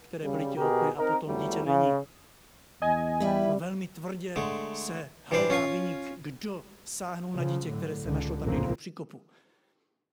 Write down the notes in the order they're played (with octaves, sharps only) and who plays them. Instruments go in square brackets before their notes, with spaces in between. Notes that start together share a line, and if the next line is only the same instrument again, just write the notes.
[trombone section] C#3 G3
B2 G4 G#4 A#4
C4 D#4 A#4
E2 F#3 G3 A3
C#3
[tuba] E2 [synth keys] D#5 G#5
[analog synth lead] G3 [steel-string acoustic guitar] E4 B4
[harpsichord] D3 G#3 A3
E3 G3 D4 C5 D5
C#4 F4 F5 G#5
[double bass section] C#3 F3 F#3
A2 D3
C#2 D3
A#1 F2 A2 C#3 A#3 C4